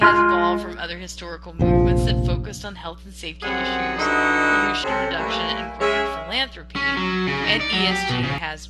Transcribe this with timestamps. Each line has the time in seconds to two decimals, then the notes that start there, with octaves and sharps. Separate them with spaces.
0.02 G#3 F4 C6 F6
1.59 F1 A#1 F3
3.43 F#2 G3 C4 G#4 F#5
3.99 D3 E3 G3 D#4 F#4 D#5
4.84 C3 C#4 A4 C5
5.18 E3 G3 A3 A#3 E4
5.80 G#3 C#4 E5
6.76 C#4
6.97 F#3
7.27 C#3
7.44 D#4
7.61 D5
7.73 F#3
7.91 G4
8.09 B2
8.23 C#3